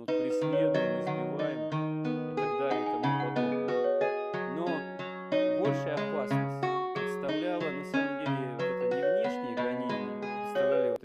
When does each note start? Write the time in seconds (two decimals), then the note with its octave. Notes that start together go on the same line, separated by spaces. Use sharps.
0.08 D#4 B4
0.30 B4
0.41 D#3
0.53 C#5
0.74 F#3 D#5
1.07 D#3 F#5
1.39 D#4 D#5
1.72 D#3
2.05 B3
2.37 G#4
2.70 D#4 F#5
2.86 G#5
3.03 C#3 F#5
3.20 F#5
3.36 B3 D#5
3.52 G#4
3.68 F#4 B4
3.84 C#5
4.01 G#4 D#5
4.34 F#3
4.67 C#4
4.99 F#3
5.32 D#4 C#5
5.65 C#3
5.97 G#3
6.31 C#3
6.63 F#4
6.95 F#3 G#4
7.29 D#4
7.60 F#3
7.94 C#4
8.26 C#3
8.59 F#3 B4
8.81 B4
8.91 F#4
9.03 C#5
9.24 B3 F#5
9.57 B2 D#5
9.89 G#3
10.22 G#4
10.55 F#4 C#5
10.72 B4